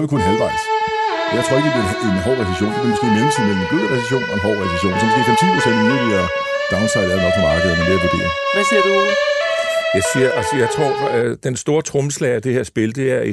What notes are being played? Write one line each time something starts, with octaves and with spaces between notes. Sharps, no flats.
A4
A4
E4
F#4
E4
F#4
G#4
A4
B4
C#5
A4
B4
C#5
D5
E5
D5
C#5
C#5
D5
E5
B4
A4
G#4